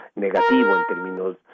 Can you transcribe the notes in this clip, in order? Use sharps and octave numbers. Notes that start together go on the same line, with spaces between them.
A#4